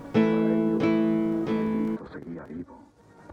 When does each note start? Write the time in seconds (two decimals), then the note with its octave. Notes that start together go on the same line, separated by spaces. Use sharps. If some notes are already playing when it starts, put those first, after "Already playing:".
0.14 E3 A3 E4
0.80 E3 A3 E4
1.47 E3 A3 E4